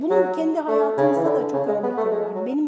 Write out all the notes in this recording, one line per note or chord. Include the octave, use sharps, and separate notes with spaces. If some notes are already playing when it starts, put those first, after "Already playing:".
F#3
A3
C#3
E3
D3
C#3
G#3
B3
A3
G#3
F#3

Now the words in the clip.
bunun kendi hayatımızda da çok örnekleri var. Benim